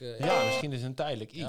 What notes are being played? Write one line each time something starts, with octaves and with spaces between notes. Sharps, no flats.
B3
A#3 C4 C5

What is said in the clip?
eh, Ja, misschien is het een tijdelijk Ja.